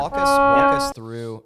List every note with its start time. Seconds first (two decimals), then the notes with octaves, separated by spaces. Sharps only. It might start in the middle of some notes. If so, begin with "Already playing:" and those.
0.13 C#4